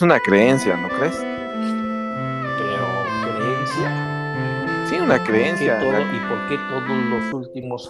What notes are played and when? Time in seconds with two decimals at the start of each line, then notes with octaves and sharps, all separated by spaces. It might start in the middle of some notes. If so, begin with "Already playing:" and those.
0.09 B4
0.24 G3
0.56 B3
0.87 C4 D5
1.04 E5
1.19 B3 E5
1.51 A3
2.13 C3
2.45 D5
2.76 B2
3.08 A2 C5
3.23 E5
3.39 C3 D5
3.71 D3 C5
3.86 A4
4.34 C3
4.65 E3 A4
4.96 F3
5.28 G3 F4
5.91 G3 E4
6.23 D4
6.86 A3 E4